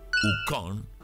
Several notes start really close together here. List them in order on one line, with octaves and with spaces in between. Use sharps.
F#6 E7 F6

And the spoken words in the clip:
Ucón